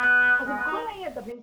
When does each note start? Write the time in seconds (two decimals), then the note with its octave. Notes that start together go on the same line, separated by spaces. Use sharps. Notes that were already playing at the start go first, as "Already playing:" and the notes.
Already playing: B3
0.46 G#3
0.57 B3
0.67 D#4